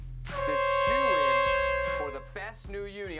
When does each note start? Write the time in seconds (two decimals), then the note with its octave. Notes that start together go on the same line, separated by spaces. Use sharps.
0.35 C5 C#5